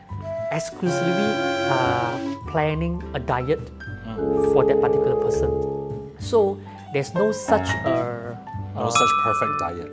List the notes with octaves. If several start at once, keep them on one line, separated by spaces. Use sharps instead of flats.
E5
C#3 C#4 E4 F4 C#5 G5
C#2 G#4 A4
C5
F#2
A#6
E4
D6 E6 D#7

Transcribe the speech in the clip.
exclusively uh, planning a diet for that particular person. So there's no such a No such perfect diet.